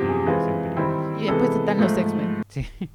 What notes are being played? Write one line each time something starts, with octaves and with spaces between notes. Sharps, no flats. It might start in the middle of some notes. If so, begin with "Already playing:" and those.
Already playing: E2 C3 F3 G4
G#4
E3 G#3 C4 F4
D#3 G3 C4 E4
C3 E3 G#3 B3 A4
G#2 F3 A3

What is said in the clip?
y- y hacen películas. Y después están los X-Men. Sí.